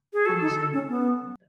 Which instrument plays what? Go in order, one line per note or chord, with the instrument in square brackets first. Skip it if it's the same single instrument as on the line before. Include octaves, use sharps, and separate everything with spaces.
[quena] G#4
[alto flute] F#4 [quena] A4
[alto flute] D#4
C#4
B3